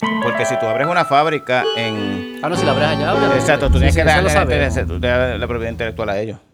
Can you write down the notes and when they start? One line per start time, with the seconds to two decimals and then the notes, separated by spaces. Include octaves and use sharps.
0.03 A3 B5 C6
0.22 C#5 D5
0.35 E5 G5
0.84 E6
1.61 G4 A4 G#5 F#6
1.95 B3
2.54 A1 F#3 C#4 G4 C#5 G5 A5
3.13 C#4 F#4 G#4 F#5
3.65 B1 E2